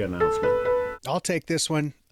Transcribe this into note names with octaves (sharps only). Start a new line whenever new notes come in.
A4
B4
B4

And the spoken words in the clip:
announcement? I'll take this one.